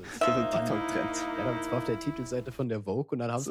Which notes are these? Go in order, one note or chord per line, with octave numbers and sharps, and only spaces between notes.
F3 A#3 D#4 E5
E4